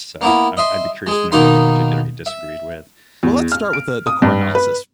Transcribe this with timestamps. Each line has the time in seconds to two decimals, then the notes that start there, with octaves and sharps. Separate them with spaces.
0.22 A#3 B3 E4
0.57 D#5 E5 C6
1.07 G#3 G#4
1.32 B2 D#3 A#3 D#4 C6
2.26 E5
3.23 E2
3.52 F6
3.73 D7
4.07 D#6
4.22 G2
4.55 B4